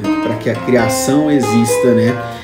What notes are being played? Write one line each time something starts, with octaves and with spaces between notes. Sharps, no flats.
D#4
A2
F2
C4
G#4
B4
A#2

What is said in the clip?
para que a criação exista, né?